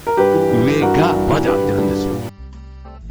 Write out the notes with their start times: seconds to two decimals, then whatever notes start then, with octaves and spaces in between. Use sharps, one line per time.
0.07 A#4
0.17 G2 G4 B4
0.34 E3
0.50 G2
0.65 E3
0.81 G2 F#4 A#4
0.98 E3
1.14 G2
1.30 E3
1.45 G2 G4 B4
1.62 D3
1.78 G2
1.93 D3
2.10 A#2